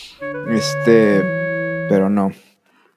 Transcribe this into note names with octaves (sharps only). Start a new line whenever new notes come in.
D3 C#5
B4
C#5
E3
F#3
E3
C#5